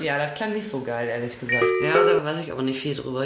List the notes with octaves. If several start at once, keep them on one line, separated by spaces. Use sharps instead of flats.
A#6 D7
F#4
G#4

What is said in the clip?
ja, das klang nicht so geil, ehrlich gesagt. Ja, da weiß ich auch nicht viel drüber.